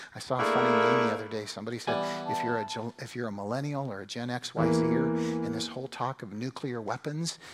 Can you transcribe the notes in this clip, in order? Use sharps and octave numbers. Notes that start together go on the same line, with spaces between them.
A3 A#3 D4 E4 G#4 A#4
E3 G3 B3 G#5
A5
E2 E3 A#3